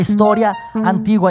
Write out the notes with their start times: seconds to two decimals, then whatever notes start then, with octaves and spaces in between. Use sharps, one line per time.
0.09 G#3
0.24 F5
0.53 A#5
0.75 A3